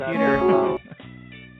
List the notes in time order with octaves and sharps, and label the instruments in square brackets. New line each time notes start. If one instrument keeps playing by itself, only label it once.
[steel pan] A3 [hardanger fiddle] C#4
[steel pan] G#4
F#4
E4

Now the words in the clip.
I've Pre-computer. done about